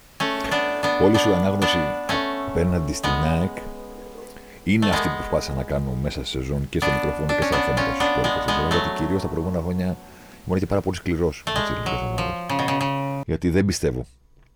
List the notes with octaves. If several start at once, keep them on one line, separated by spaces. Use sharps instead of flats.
A3 C#4
B3 D4
B3 D4
B3 D4
B3 D4
A3 C#4
G#3 B3
A3
G#3 B3
B3 D4
D4
C#4
B3 D4
C#4 F4
B3 D4
G#3 B3
G#3 B3
F#3 A3
A3
G#3
F#3
F3
C#3
B2
C#3
C#3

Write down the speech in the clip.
Όλη σου η ανάγνωση απέναντι στην ΑΕΚ είναι αυτή που προσπάθησα να κάνω μέσα σε σεζόν και στο μικρόφωνο και στα θέματα στο Σπόρ 24, γιατί κυρίως τα προηγούμενα χρόνια ήμουν και πάρα πολύ σκληρός με τις ελληνικές ομάδες. Γιατί δεν πιστεύω